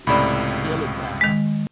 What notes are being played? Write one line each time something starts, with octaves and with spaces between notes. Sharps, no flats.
C#2 A2 C3 D5 B5
D#3 G#3